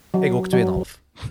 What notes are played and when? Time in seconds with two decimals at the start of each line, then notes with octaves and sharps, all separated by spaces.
0.14 F#3
0.53 F#3